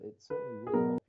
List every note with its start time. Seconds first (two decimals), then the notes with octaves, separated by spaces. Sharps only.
0.30 B4
0.67 G#4
0.73 B2 F#3 B3 A#4